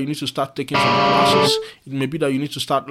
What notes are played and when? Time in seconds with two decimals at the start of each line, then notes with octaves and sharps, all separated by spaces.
0.75 C#3 G3 F5
1.33 A4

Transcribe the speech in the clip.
you need to start taking some classes, it may be that you need to start